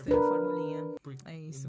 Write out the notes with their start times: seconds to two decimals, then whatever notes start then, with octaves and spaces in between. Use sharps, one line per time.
0.08 D4
0.11 B4
0.14 A#4